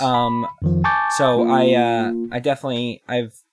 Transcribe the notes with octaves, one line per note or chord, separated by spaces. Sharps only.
B5
F2 D#3 F3
G#5 A5 C#6 D6 G6 A6
A#3 F4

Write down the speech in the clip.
Um, so I uh I definitely I've